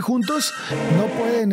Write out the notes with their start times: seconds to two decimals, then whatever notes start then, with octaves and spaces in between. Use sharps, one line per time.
0.21 E6 F6 G6 A#6
0.70 C#3 A3 C4 D#4 A#4 C5
1.07 G#3 C4 E4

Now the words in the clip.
juntos, no pueden